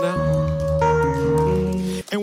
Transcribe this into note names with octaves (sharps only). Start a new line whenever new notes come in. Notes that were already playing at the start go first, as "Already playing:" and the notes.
Already playing: C#5
D#2
D#2
D#2
D#2 A#4
C#3
D#2
F#3
F#3